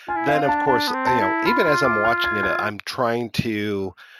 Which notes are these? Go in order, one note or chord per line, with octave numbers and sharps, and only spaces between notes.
F4 G#5
E4
F5
C4
D4
A5
D4 A5
B3
C4
A5
E4
F4 B5
C6
D6
F6
G#6
G#6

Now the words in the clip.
then of course, you know, even as I'm watching it, I'm trying to